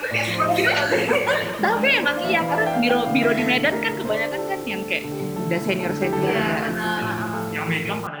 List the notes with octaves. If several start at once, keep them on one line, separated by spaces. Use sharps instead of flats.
A2 D5
F3
C5
F3
F5
F3 E5
D5
A3 E5
F3
F3
F3
E3
A3
D4
D4
C5
D4 D5
F5
E3 E5
E3 F5
D5
D4 E5
G5
A3 F5
E4 G5
D3 F5
E4 E5
A3 A4
D3
A3 A#4
D3
D3 C5
D5
D4 C5
G4
D4 A4
D4
A3 A4
D4
D3 A4
G4
D3 A4
A3 A4
E4
A3
A4
D3
E4 G4
A4
E4 G4
A3
A3
F3
F3
A2
A2
F3 A4
A3
F3 A#4
A2
A#4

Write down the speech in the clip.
itu kayak sebelum gitu. Tapi emang iya karena biro biro di Medan kan kebanyakan kan yang kayak udah senior senior ya, yang megang pada